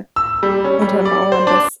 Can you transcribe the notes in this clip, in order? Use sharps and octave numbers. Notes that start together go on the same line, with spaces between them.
E6
G3
C#4
G3
D5
C5
D4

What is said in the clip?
mhm. untermauern, dass